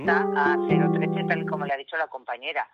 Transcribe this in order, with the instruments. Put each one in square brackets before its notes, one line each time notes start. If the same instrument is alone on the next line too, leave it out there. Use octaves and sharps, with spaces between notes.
[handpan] G3 G4 G#4
F4
E3 G3 F#4 G4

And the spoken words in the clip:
está a 0,13 tal como le ha dicho la compañera.